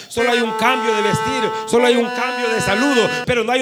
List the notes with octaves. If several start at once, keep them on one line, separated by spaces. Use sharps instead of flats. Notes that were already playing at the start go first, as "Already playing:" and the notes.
C4
B3
A3
D4
C4
B3